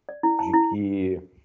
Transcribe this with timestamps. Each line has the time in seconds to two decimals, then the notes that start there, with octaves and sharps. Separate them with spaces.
0.09 D5
0.23 E4
0.39 A5
0.54 E4